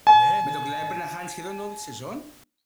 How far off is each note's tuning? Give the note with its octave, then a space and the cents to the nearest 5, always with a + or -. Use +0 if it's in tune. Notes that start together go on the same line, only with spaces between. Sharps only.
G#5 +40